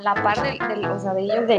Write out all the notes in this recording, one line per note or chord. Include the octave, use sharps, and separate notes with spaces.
G#2 B3 E4 A4
D2 D3 E3
A#3 B3 F4
B2 E3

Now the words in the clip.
la par del, del- o sea, de ellos de